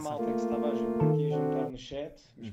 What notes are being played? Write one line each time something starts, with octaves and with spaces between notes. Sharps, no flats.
A3 A#3 F4
D#3 A4
C4 D4 F#4